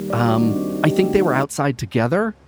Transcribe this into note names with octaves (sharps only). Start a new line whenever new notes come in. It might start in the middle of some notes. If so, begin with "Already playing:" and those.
Already playing: D#3 G3 A#3
D5
F#4
D#3 G3 A#3 D#4
D4
C4
D#4
G4
D3 A3 F#4
D#4